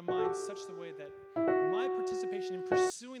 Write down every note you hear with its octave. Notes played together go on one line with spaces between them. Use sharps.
F#4
A4
G4
E4
F#4
F#4